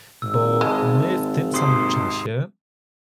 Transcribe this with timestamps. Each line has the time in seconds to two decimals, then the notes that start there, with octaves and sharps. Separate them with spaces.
0.22 G#1 E6
0.61 G#3 A5
1.54 D#2 G#2 C3 C6 D#6 C7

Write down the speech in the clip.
bo my w tym samym czasie